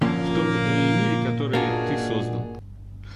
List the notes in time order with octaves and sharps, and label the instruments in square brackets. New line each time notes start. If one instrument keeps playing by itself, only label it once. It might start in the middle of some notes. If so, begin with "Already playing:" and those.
[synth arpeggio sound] A#2 [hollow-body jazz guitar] D3 F3 C#4 [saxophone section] A#3
[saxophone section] F#2 B2 G#4 [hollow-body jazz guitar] A#3 D4 F#4